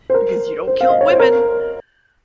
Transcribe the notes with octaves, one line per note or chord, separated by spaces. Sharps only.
C5
A#4
C5
F5
D#5
C#5
C5
A#4